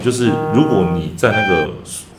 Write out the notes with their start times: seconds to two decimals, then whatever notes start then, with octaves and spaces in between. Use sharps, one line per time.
0.22 D#3
1.32 G5